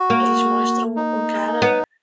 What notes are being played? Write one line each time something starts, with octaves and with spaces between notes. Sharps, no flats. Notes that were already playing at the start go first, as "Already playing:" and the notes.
Already playing: F#4
A#3
D#4
B3